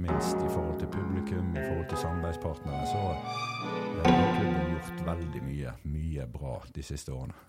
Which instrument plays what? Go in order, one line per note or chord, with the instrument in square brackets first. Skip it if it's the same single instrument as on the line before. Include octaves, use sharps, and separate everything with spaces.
[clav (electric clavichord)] A#1 F#2 F#3 G#3
C#2
C3
B3 G#4
[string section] A#2 C#3 G#3 F#5
D6 D#6
F3 G#3 B3 D4 A4 B4
[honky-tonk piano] F3 [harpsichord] B3 B4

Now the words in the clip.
minst i forhold til publikum, i forhold til samarbeidspartnere, så eh, har klubben gjort veldig mye, mye bra de siste årene.